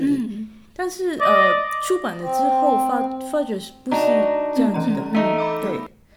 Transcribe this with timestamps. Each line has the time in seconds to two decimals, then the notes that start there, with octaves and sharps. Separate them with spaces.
1.21 D5 D#5
2.21 C4
3.91 D4 D#4 F#4 A#5
4.74 E3 C#4 A#5
5.15 A3 D#4
5.38 B5 D6 E6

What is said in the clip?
嗯。但是呃，出版了之后发发觉是不是这样子的？嗯，对，